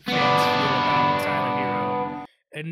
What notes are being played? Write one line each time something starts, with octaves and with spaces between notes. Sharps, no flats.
B3 D4